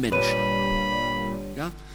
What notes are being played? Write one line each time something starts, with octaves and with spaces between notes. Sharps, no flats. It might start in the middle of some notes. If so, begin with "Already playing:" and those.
G2 A#2 G3 B4 C#5 B5 D#7